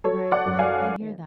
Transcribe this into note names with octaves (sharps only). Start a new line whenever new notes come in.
F#3 A4 C#5
D5 F#5
F#2
F5 G#5